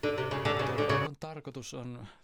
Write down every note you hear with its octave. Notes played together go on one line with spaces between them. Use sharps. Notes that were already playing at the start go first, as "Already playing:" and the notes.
D3
C3
C#3
D3
C#3
D3
C#3